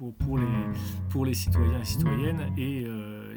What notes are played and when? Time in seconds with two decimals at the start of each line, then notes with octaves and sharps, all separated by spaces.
0.20 C#3
0.37 B2
0.54 G#2
0.71 F#2
1.47 F#2
1.55 E2
1.89 G#2
1.97 E3
2.05 C#3
2.14 B2
2.22 F#2